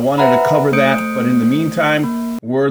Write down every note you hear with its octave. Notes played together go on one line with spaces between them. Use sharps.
B4 C5 E5 F#5 A#5 B5
A3 C5 D#6 G6 C#7 D7
A#3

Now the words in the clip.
wanted to cover that, but in the meantime, we're